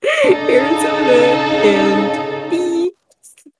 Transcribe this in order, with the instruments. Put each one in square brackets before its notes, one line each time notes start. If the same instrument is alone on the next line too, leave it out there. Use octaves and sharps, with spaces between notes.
[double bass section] C#3 [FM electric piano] D4 [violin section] D#4 A4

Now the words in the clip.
Arizona, and beep,